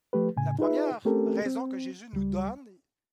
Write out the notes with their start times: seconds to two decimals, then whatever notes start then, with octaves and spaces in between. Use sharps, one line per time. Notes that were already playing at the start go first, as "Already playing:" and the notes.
0.13 F3 A3 G4 B4
0.37 A2 C#3 G#5
0.59 D#4 F4 G#4 B4 E5
1.05 A3 C4 C#4 G4 A4 A#4
1.46 C4
2.13 C#2 G3